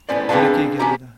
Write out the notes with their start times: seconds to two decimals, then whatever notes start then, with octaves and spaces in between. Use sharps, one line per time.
0.09 A2 B3 C#4 C5 D5
0.29 C4 D4 G#4 B4 F5 A5
0.79 C#4 F#4 G4 A#5